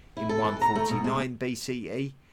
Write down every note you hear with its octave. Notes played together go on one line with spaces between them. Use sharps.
E4
A4
E3
A#5
A3
B2
G#3